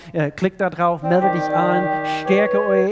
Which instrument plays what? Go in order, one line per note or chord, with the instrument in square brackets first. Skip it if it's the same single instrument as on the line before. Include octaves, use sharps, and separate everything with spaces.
[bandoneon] C4 [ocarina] D5
[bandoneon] D#3 G4
[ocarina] B4 [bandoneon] C#5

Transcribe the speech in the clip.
Äh, klickt da drauf, meldet dich an, stärke euer